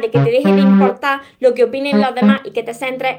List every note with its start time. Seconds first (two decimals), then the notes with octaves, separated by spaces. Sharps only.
0.15 C#3
0.44 G3
1.92 G#3
2.22 G#3